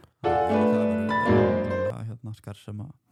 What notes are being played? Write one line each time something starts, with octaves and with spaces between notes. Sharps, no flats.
F4 A4 D5 F#5 G#5
A3 D4 B4
B5 A6
F#2 F#3 G#3 A#3 D4
C5
C5